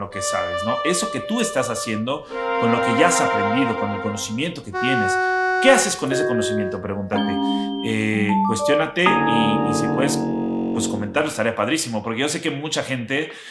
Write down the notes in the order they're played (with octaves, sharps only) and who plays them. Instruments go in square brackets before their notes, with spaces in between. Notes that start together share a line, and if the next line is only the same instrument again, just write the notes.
[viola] D5
D5
[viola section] C4 A#4 F5
[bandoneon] F#4
[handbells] E4 F#4 G#4 D#5 G6 G#6
[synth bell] G#3 C#4 G7
[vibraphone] G3
A5
D6
D5
[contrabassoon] F#1 [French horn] D3 [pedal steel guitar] G#5 A#5 D#6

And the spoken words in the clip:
lo que sabes, ¿no? Eso que tú estás haciendo con lo que ya has aprendido, con el conocimiento que tienes. ¿Qué haces con ese conocimiento? Pregúntate. Eh, cuestiónate y, si puedes pues comentarlo estaría padrísimo, porque yo sé que mucha gente,